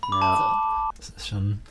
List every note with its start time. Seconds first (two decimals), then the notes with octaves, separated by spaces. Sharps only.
0.03 B5
0.12 D6
0.22 A5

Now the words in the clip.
Ja. So, Das ist schon.